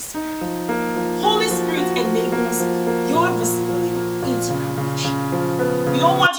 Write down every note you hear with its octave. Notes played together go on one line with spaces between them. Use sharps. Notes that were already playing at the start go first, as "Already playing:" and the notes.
D#4
F3
A#3
F3
F#4
F3
F#4
F3
A#3
F3
A#3
A#2
A#2
F3
A#3
A#2
C#3
C#3
C#3
F3
B3
C#3